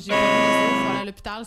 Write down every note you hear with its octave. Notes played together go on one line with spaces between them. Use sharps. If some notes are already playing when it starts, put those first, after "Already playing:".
C3 G#3 C#5 D#5 B5